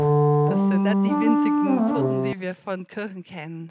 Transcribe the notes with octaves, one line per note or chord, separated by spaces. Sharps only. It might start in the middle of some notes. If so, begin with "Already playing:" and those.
Already playing: D3
G3
D4
D4
C4
A3
D4
C3